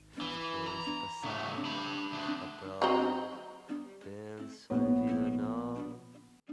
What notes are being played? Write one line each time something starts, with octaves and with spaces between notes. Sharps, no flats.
E3
A#5
C#3 A3
D4 B5
D2 D4
F#3 C4 D#4
A#1 B3 C#5